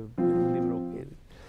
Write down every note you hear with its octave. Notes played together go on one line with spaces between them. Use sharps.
F3 C4 F4